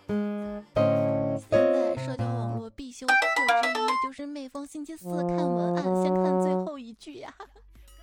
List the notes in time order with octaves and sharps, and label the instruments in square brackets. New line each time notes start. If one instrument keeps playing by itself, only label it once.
[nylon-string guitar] G#3
A2 D3 C#4 C5 D#5
C4 F4 C#5 D#5
C3
A#2
[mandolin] G5
E5
B5
A#3
E5
A4
C6
[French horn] F3
F#3